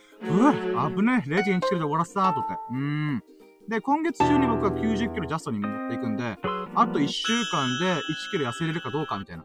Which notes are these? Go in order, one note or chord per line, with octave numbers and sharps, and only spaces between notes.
F#3 A3
F#5
C5
A4
E2 B2 D4 F#4 G4 A5
C4 C5 D#5 D#6
F#3 G#4 B4 C6 E6
F3 G3 A#3 B3
E6 F#6 G#6 E7 F#7 G7